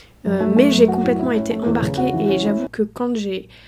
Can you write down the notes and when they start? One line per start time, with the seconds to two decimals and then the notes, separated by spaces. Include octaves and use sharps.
0.25 F#2
0.40 A3
0.56 A3
0.72 F#2
0.88 F#4
1.03 A2
1.19 E4
1.35 C#4
1.51 A3
1.66 E2
1.82 C#3
1.97 F#4
2.13 E3
2.29 C#4
2.45 E4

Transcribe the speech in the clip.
Euh, mais j'ai complètement été embarquée et j'avoue que quand j'ai...